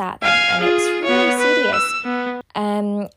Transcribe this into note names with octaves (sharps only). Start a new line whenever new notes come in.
F5 G#5
F4 G#4
B3 C#5
B4
E6
B3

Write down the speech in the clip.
at them, and it's really serious. Um,